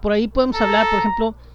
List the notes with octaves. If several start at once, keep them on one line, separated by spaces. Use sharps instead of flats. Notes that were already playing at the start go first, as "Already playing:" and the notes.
A4 A#5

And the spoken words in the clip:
Por ahí podemos hablar, por ejemplo,